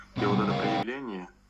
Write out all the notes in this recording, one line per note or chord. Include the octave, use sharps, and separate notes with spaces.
B2 B3 C#4 B4 F#5
C#3 G3
F#4 A#4 C#5 F5
C4 B4 C#5 F5 G5